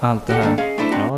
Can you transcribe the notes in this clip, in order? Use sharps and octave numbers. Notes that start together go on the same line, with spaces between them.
F#4 G4 A4 F#5
D3 D#3 A3 A#3 D4
C#4 G#4 D#5 F5
A3 D4 E4 C5
C4 D4 D#4 F#4